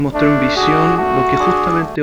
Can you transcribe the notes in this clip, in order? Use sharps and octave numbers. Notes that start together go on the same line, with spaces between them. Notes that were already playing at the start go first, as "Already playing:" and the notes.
A3 D4
D4 F#4 G#4
A3 F#4
D4 G#4
A3